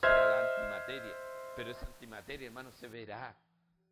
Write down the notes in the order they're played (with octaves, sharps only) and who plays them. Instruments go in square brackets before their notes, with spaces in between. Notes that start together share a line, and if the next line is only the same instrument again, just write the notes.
[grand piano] C5 D#5 E5 F6 G#6